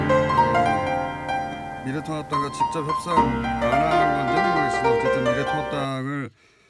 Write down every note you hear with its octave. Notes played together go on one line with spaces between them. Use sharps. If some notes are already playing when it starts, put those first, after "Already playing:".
Already playing: F1 F2 D3 G4
C5
C6
A#5
F5
G5
G5
G5
C6
A#5
C6
C6
C2 A#2 A#5
G5
D5
F5
F4
G4
F4
G4
F4
G4
G4
A#4
A#4
C5
D5
G5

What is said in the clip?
어, 하- 미래통합당과 직접 협상 안 한 건지는 모르겠으나 어쨌든 미래통합당을